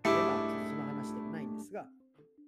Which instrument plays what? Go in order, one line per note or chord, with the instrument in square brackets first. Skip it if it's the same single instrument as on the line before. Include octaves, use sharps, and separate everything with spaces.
[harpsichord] C2 G#2 G4 [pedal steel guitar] A3 D4 D6 [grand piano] E4